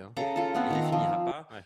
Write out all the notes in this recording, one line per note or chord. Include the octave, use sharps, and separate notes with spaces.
C#3 A4 A#5
F4 A4
A3 B3 C4
D#3 C4 A#5
F3